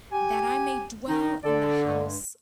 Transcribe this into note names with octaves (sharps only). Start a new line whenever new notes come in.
G4 G#5
D#3 D#4
D3 A4 D5
G2 G#3